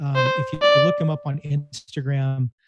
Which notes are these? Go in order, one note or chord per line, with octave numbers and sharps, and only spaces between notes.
C5
D5